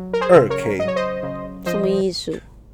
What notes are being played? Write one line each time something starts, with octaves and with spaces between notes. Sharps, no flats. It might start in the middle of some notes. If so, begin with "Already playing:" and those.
Already playing: F#3
A#4
G#4 C5
C#3
A#4 C#5
F#3 D#5
C#5
C5 D#5
C#3
F3 C5 D#5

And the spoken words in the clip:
二 K，什么意思？